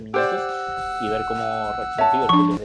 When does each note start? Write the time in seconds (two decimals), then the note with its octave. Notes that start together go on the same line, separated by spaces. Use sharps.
0.14 G4 C5 D5 F#5 E6
1.98 C#5 E5 A5
2.29 F3 D4 C#6